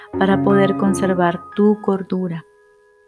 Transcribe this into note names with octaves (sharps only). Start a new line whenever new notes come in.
F#2
C#3
C#3 D#6
C#3
F2
F2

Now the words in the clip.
para poder conservar tu cordura.